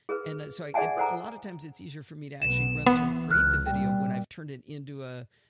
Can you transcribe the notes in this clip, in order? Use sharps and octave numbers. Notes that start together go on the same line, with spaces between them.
G#4 A#4 B4
G#4 D5 E5 F#5 G#5 A5
A4 A#4 C5 F#5 G#5 A#5
B1 B3 E7
E3 B3
C#2 F6 F#6
A#2 G3 G5